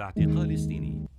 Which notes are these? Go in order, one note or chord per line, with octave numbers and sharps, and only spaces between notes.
D#2 D#3 G#3